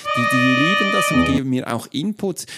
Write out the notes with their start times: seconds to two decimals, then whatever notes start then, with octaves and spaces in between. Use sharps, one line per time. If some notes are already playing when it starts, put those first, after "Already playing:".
0.04 D5 D#5
1.13 E2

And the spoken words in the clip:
Die, die, die lieben das und geben mir auch Inputs.